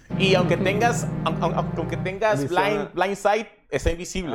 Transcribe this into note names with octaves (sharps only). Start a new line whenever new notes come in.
B1 B2 D#3 F3 G3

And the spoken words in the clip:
Y aunque tengas, aun- aun- aunque tengas blind, blind sight, está invisible.